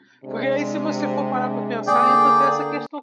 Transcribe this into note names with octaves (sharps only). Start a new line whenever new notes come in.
C3 G#3 D4
D3 A#3 G#4 D5 G5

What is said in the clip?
Porque aí, se você for parar pra pensar, entra até essa questão